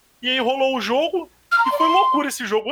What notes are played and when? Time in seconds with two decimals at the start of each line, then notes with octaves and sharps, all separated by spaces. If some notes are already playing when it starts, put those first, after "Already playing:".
1.52 F6
1.58 A#5
1.65 C6
1.72 D5
1.79 C6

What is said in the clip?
E aí rolou o jogo e foi loucura esse jogo.